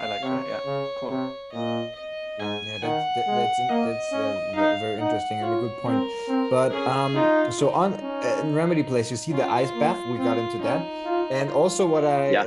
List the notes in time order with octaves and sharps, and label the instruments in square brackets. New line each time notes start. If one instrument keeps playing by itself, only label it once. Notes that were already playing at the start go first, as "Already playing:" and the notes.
Already playing: [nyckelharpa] F5
[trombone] C3 [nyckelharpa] C#5
[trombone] C#3
[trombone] C3 [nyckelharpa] C#5
[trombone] A#2 [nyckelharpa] D#5
[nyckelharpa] D#5
[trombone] G#2 [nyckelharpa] G#5
[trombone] D#3 [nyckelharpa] F#5
[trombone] G#3
[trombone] A#3 [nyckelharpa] D#5
[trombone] C#4
[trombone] D#4 [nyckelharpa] F5
[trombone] D#4 [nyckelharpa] F#5
[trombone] F4 [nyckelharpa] C#5
[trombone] C4 [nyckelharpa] A#4
[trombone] C4
[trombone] C#4 [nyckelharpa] G#4
[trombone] D#4 [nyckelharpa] F4
[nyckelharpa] D#4
[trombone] C#4
[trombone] C#4 [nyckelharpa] F4
[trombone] A#3
[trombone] C4 [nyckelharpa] F4
[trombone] C#4 [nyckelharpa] D#4
[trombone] F4
[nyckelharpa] F4